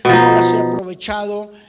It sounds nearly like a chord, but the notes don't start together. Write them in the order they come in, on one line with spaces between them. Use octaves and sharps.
B2 F3 D#4